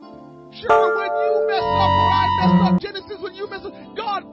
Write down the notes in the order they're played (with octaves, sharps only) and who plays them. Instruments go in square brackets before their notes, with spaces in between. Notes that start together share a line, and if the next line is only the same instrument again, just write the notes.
[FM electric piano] A4 D5 F5
[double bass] F#1 [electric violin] A#5 B5
[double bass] F3 F#3